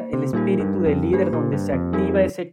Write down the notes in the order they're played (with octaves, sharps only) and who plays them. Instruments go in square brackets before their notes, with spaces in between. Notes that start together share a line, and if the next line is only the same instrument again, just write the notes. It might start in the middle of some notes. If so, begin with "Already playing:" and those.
Already playing: [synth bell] A#3 C5
[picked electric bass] C3
[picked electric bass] A#2 [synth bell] G3 D#4 G4 A#4
[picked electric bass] G2
F2
[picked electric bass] G2 [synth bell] A#3 G4 C5
[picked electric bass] A#2
G2
F2
[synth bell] G3 D#4 G4 A#4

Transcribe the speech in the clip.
el espíritu del líder, donde se activa ese